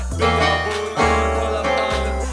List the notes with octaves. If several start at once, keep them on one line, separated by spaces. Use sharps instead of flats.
A#2 E3 A#3 A4 B4 G5
F#4 D5 D#5 F#5 G5
F#3 G3 A3 A#3 C#4 E4
C4 C#4 G4